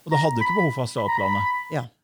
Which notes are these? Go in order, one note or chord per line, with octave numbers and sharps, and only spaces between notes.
A#5
B5
B5
A#5
B5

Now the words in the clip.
Og da hadde du ikke behov for astralplanet. Ja.